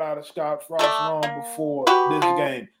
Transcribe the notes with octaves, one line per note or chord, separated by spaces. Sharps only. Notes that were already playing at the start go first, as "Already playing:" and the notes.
A3 A4 D5 E5
A#3
F#4 G4 B4
F3